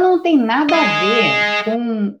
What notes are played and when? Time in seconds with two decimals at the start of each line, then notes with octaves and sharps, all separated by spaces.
0.69 G#4 D#5